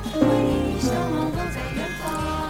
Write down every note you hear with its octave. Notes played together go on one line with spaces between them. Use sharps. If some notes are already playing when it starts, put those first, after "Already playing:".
D#4
A#2 C4 D4
A#2
A#2 B3
C3 D#3